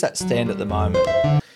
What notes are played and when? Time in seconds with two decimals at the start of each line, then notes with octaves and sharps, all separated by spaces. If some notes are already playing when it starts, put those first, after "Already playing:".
0.21 F#3
0.33 G#3
0.46 G3
0.69 F2
0.94 C5
1.07 E5
1.24 D3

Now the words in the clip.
that stand at the moment?